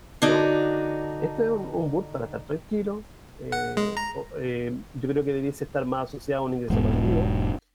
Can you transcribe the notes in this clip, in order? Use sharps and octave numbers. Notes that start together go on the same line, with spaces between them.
D3 D4 D#4 F#4
F#5
G#3
A#5
E1 G#2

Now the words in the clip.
No, no, no. Esto es un, boot para estar tranquilo. Eh, eh, yo creo que debiese estar más asociado a un ingreso pasivo